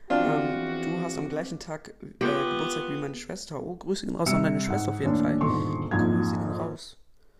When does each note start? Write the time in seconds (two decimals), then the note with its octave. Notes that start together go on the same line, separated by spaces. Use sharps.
0.10 E2 F3 C4 D4 F4 F#4
2.21 B3 F4 G4
4.26 C3 G3 E6 C#7
4.68 G#2 F#5
5.03 D#2 A2 C#4 D4
5.41 D#1 G#2 B2 D3 C6 C#6
5.91 A#1 F2 G#2 G#6